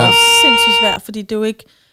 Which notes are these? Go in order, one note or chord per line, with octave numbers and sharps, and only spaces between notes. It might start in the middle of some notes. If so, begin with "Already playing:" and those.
Already playing: A#4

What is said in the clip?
Er jo sindssygt svært, fordi det er jo ikke...